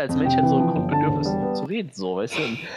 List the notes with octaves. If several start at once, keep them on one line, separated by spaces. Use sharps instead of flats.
F2
C3 G5
E3
F3
G1
D3 A5
E1
G3
B3